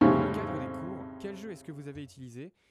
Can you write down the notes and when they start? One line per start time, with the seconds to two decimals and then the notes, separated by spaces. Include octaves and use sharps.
0.01 F2 A2 C#3 G3 C4 C#4